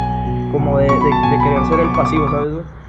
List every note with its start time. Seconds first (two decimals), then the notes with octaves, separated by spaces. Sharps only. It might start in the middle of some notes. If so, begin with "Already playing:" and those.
Already playing: B1 G#5
0.26 B2
0.59 B1
0.89 B2 C#6
1.01 B5
1.12 A5
1.23 B2 G#5
1.40 B5
1.56 B1 D6
1.72 C#6
1.84 B1 D6
1.94 C#6
2.05 D6
2.16 C#6
2.27 D6